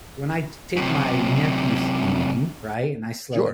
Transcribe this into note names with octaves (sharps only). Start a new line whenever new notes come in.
F#2 C3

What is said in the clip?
when I take my nephew skiing, right, and I slow sure.